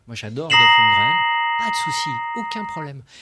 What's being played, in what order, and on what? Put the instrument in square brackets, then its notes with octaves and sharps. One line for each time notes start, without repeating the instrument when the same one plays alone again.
[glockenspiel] A#5 D#6 A#6 C7 E7 F#7